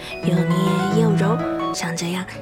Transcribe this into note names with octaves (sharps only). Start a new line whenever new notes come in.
D#7
E3
B4
C6
F4
F#5
E3
F#6
D#5
E4
C#6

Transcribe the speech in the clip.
又捏又揉。像这样